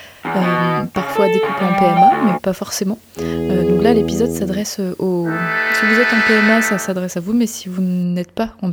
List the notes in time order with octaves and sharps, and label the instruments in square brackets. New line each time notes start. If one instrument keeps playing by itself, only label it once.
[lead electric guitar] E2
B2
C#3
A4
C#3
G3
G5
D2
[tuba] E2 [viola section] G#4
[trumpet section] A3 D#4 G4 A4 B4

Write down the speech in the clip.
Euh, parfois des couples en PMA, mais pas forcément. Euh, donc là, l'épisode s'adresse aux... Si vous êtes en PMA, ça s'adresse à vous, mais si vous n'êtes pas en